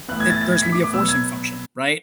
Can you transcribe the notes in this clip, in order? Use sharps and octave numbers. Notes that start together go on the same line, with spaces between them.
A2 E3 B3 F#6
G#6
A6
A6
G#6
B6
D6
D6
B2 F#3 B3 E6
G#6